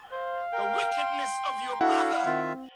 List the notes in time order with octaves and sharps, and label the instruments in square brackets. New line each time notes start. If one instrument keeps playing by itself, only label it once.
[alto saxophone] C5 [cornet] F5
[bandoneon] A#4 [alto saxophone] G5
[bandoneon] C6
[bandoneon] D4 F#4 A4 [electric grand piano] E4 F#5 [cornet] F5
[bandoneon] D#3 F4 E5 [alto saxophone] C4